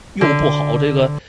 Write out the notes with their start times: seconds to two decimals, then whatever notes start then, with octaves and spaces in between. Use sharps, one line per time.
0.21 D3